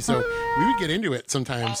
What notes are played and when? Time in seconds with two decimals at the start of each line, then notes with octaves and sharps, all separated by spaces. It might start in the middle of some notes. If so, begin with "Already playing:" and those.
0.08 A#3
0.14 A4
0.20 B4
0.25 A#4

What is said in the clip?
So we would get into it sometimes.